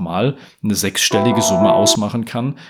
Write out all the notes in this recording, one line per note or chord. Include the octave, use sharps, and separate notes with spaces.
F#4 B4 E5 G5
A#3 E5 A5
E4 F#4 E5 A5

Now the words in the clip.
mal eine sechsstellige Summe ausmachen kann,